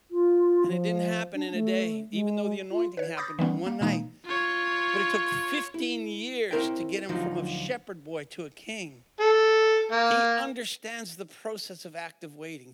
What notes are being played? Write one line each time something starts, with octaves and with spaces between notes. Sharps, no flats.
F4
F3
D4
A3
G#3
F4
B4 C#5
B5 D6 D#6 G6 A6 A#6
E3 G3 B3 C#4
A#3
B2 E3 G#3 A#3 D#4
F4 C#5
E4
C4 E4 A#4 C5 C#5 G5
D2 F3 F#3 D#4 F4
A4
A#3